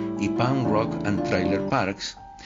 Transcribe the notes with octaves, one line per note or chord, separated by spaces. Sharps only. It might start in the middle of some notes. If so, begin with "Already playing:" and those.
Already playing: A2 G3 E4
E4
F4
E4
E2 C#3 E3 A3 D4
E4
D4 F4
G2 D3 G3 D4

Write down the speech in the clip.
y Punk Rock and Trailer Parks,